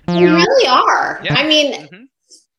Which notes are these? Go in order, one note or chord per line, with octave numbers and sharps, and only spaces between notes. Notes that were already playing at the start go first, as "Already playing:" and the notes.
F3
D3